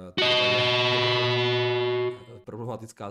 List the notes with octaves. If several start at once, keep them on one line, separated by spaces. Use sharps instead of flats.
F#4 D#5